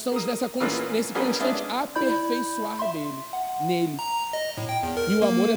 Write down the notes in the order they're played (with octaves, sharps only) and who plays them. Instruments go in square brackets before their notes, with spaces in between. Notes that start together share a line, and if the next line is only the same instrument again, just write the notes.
[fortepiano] A#3 D#6
A#2 E3 A#3 B3 C#4 F4
A#1 G3 A#3 C#4 B4 G#5
G#3 B3 C#4 D4 E4 G#4
[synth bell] E4 D5 B5 G6
E5 C6
F#5
[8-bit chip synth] A#5
D#5
A2
G5
E2
A#4
A#3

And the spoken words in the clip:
estamos nessa, nesse constante aperfeiçoar dele, nele. E o amor é